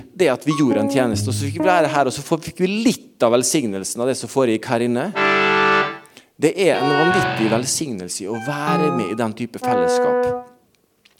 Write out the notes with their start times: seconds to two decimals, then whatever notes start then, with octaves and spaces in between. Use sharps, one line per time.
0.51 C#6
0.71 C#4
1.13 G#2
1.60 D#4
5.15 D3 G3 D4 E4 A4
6.75 F#4 A#4
7.11 C2 A2
8.34 G5
8.67 F3 G#4 D#6
9.63 B3